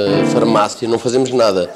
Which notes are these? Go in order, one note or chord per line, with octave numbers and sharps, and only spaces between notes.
D3 E3 G#3 A#3 C4